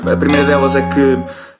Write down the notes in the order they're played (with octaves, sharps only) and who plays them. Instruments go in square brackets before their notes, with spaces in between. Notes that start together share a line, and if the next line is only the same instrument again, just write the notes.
[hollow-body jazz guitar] F2
[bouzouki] C#5 G#5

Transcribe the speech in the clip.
A primeira delas é que